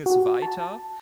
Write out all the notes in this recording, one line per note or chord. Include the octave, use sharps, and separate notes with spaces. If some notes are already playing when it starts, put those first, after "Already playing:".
F#4
A5